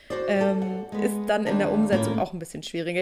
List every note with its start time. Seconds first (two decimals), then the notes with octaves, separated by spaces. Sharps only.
0.10 F#4 C5 D5
0.36 G3 A4
0.62 F#5
0.92 G#3 B3
1.46 D#2 D#3 G3 A#3 D4
1.92 A2 A#3 C#4 F4 A#4